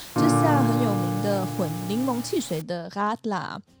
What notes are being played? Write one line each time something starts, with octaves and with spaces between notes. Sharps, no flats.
A#2 D3